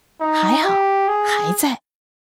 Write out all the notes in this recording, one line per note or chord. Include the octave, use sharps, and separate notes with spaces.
D#4
G4
G#4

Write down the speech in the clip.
还好还在。